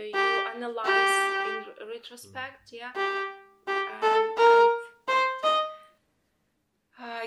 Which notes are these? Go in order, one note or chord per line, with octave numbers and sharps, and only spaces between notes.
G4
G4
G4
G4
A4
A#4
C5
D#5